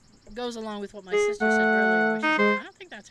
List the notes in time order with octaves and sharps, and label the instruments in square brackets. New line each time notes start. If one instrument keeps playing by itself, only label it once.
[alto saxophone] G#4
[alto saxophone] A3 [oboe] F#5
[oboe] D#4
[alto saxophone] G#3 [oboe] C5